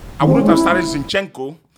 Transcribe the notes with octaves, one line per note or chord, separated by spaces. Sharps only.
D#3
C4
C#4
G#3
E4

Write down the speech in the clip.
I wouldn't have started Zinchenko.